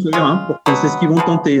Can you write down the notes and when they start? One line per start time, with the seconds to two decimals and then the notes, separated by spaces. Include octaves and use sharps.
0.13 G#3 C#4 F4
0.66 B2 F#3 B3
1.17 C#3 F3 B3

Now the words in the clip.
Hein, pourtant, c'est ce qu'ils vont tenter.